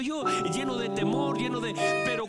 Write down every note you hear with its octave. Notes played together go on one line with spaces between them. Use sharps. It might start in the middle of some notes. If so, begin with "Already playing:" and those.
C#3 G3 F#4 E6
D3 E4
G4 D#5 F5